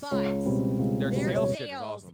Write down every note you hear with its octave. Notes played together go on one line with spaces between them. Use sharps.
C#2 C#5
B2 G3 C4
C#2
B2 G3 C4
C#5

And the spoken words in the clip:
but Their, their sales, shit is awesome.